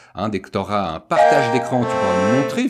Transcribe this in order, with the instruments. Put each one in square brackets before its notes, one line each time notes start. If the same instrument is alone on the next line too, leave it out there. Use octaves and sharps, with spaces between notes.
[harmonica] A#3 G5 [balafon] D#5 F5 G#5
[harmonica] A3 C4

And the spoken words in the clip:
Hein, dès que tu auras un partage d'écran, tu pourras nous montrer